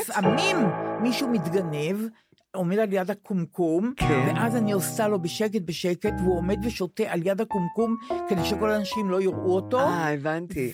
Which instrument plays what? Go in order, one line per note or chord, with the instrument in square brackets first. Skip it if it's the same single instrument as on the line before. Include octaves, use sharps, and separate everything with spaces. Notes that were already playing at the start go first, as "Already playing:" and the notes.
[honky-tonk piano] A1 E3 A4 C#5 G5 F7
[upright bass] B2 [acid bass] D#3 [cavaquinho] F#4 G4 C#5
[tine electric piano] C#2 B2 G3 D#4 G#5 G6
[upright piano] A5
C#6
F4
E2
C#5
B5
G#2
D3